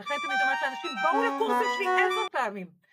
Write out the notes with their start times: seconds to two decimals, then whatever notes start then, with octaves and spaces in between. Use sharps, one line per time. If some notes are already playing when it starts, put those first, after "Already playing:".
0.06 D6
0.29 G5
0.52 A#5
0.84 E6
0.97 G5
1.12 C#4
1.47 B3
1.62 B5
1.85 F#4
2.10 D6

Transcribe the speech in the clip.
לכן תמיד אומרת לאנשים, בואו לקורסים שלי עשר פעמים.